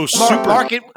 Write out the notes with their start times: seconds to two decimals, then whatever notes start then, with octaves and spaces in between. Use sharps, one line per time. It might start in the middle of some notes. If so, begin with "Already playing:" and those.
0.14 A3 C4 G4 A#4
0.28 A4
0.42 A#4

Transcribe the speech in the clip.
Mark, super Mark can,